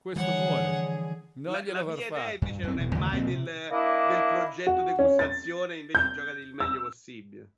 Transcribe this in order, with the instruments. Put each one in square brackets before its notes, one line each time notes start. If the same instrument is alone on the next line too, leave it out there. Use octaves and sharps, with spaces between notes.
[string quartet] D3 G#4 [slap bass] E3 F3 G3 [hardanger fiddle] C#5 F#5
[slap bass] G2
F#2 C4
E1 B2
D#2 C#3 E3 A3
A#1 A#2 A#3 C4
C3
[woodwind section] A#3 D4 E4 D#5 D6
[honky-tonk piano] F#4
C#4
A6
G6
E6